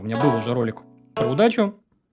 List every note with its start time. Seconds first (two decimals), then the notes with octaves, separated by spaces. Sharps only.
0.15 C#4
0.20 B2 F#3 A3 B3 E4
1.17 A3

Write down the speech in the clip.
У меня был уже ролик про удачу.